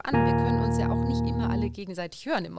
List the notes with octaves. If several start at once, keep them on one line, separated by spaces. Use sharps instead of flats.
D#2 A#2 A#3 G#5 A#5